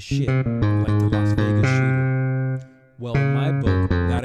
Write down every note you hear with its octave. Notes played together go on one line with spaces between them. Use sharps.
C#3
C3
A#2
G#2
G#2
G#2
G#2
C3
C#3
F#2
F2